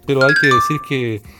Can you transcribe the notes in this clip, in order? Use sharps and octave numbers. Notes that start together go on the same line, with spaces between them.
F6
G#6
G6
A6
D6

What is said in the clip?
Pero hay que decir que,